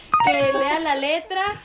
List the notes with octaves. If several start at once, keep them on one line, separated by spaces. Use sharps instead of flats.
D#6
A#5
F#5
F5
C#5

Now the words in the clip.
que lea la letra,